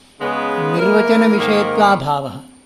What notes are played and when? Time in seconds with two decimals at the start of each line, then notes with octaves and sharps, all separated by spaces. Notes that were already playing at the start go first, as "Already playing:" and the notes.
0.21 C#3 G#3 B3
0.79 E3 A#3 E4 A#4
1.39 G#2 D#3 A#3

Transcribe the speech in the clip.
निर्वचनविषयत्वाभावः